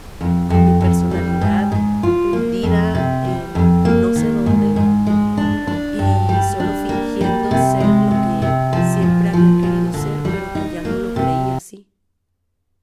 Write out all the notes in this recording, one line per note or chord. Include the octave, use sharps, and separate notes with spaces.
F2
F2
F2
G3
G#2
G#2
F4
A#3
F2
C3
G3
F2
A#3
D#3
G#2
G#2
G#3
D4
D4
G2
G3
D4
A#3
G3
C3
G#3
C3
C3
F3
A#2
F3
A#2
D3
G3
D#4
A#3
C3